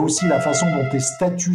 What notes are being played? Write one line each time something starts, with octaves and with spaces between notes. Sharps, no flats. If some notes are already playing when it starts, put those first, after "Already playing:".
E5 F5